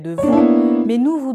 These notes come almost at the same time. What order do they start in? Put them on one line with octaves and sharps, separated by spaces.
C#5 D4 A#3 E4 B3